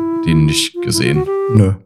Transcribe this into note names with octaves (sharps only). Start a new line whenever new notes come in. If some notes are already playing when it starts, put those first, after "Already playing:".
Already playing: E4
F4
E4
F4
F#4
G4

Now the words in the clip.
den nicht gesehen. Nö.